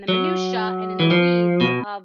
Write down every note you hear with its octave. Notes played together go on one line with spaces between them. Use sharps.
F#3
E3
F3
B2